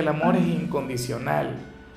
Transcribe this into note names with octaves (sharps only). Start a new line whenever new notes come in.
A#3 B3